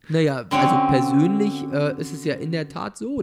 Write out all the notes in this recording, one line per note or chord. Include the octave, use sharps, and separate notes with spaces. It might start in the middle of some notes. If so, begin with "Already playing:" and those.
D3 C4 C#4 F#4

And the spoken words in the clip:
Naja, also persönlich äh, ist es ja in der Tat so.